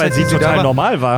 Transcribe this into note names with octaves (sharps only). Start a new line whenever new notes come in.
F#1 A#2 C5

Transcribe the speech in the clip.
weil sie total normal war.